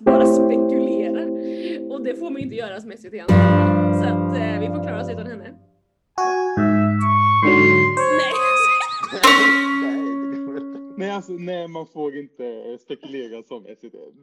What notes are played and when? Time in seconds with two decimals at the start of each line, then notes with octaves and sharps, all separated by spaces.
0.06 A3 C4 E4 G4 C5 C#5
3.28 G2 F3 G3 D4
6.18 F#4 G#5
6.57 G#2 E5
7.01 C#6
7.43 G#2 D3 F#3 C6
7.97 C5 C#5
8.34 D#6
9.24 C4 C#4